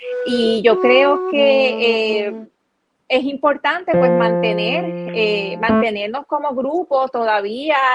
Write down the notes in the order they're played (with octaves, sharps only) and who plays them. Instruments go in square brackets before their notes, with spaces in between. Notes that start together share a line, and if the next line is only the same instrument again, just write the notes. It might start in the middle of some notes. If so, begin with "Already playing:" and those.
[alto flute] B4
F#4
A3
[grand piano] F3
A3